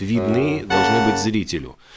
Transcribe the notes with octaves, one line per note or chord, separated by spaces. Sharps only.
F#2
C#3 A#3 F#5 A5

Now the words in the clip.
видны должны быть зрителю.